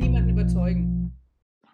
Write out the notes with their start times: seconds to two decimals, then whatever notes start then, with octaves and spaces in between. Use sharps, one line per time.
0.01 B1 F3